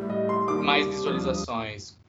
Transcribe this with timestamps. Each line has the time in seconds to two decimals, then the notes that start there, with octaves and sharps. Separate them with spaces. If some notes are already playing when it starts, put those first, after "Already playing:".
Already playing: A2 G3
0.10 D#5
0.29 C6
0.48 D#2 D#3 G3 D6
1.06 G2 F3 D#6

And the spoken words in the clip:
mais visualizações.